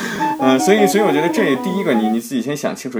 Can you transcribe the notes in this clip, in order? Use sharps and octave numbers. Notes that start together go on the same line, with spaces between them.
D#4 A5
C#4 G#5
D#4 F#5
C#4 F#5
E4
G#5
F#4
E4 A5
D#4
C#4 B5
C#6
B3 B5
G#3
A3
G#3 G#5
F#5